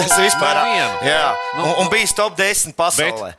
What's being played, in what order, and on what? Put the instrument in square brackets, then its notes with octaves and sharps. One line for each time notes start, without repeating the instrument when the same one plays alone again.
[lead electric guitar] B4 [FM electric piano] F5 G5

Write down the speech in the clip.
Tas vispār nevienu. Jā, nu, un, un nu, bijis top 10 pasaulē.